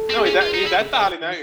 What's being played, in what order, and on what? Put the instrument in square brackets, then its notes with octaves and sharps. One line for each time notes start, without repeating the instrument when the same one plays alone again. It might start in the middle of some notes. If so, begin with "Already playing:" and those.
Already playing: [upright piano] A4
[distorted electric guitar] C4
[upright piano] G#4
[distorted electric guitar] C#4
F4
D#4
E4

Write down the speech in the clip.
Não, e, de, e detalhe, né?